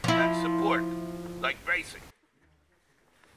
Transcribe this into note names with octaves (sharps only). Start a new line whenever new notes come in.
F3 E4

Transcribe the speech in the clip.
uh, support, like bracing.